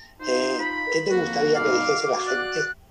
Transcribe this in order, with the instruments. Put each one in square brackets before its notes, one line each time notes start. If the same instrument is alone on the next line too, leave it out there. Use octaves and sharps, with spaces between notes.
[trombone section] D#4 F4 [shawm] C5
[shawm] B5
[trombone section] F2 A#3 [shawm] F#4
[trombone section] G2 B2 D#4 [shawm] F5 [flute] D6
[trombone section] F#4
[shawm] D5 [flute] F#6